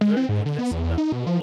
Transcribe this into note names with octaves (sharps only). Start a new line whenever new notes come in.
G#3
C4
G#2
D3
B3
E2
E2
D#4
B2
F3